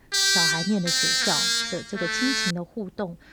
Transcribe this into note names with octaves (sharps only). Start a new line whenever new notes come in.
G4
C4
A#3
A3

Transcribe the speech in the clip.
小孩念的学校的这个亲情的互动，